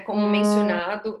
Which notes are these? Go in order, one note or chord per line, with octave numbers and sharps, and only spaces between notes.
G#3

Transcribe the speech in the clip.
Como mencionado,